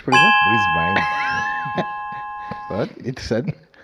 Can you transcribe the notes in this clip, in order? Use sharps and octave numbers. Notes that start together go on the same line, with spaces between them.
G#5 C6 G#6 E7 G7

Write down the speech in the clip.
por exemplo. Brisbane. Interessante.